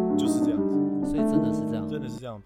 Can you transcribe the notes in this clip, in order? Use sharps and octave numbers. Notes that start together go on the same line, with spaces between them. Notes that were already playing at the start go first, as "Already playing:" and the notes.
Already playing: F#3 A3
G2
D#4
D4
G3
D3
D3
D4
A3
D#3